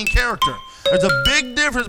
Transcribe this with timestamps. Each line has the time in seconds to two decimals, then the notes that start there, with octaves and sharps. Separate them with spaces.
0.07 E7
0.42 C6
0.86 C#5
1.09 F6
1.25 F#7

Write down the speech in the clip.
and character. There's a big difference